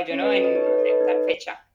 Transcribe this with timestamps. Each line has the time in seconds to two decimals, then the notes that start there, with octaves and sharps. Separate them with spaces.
0.10 C#4 C#5
0.22 B4 D#5
0.33 F#4 A4
0.44 B4 D#5
0.55 D#4 C#5
0.66 B4
0.78 A4 C#5
0.90 B4 D#5
1.00 D#4